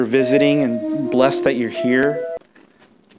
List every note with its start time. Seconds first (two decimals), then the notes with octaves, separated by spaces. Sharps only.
0.19 D#5
0.80 D#4
1.03 F4
1.75 E5
2.14 B4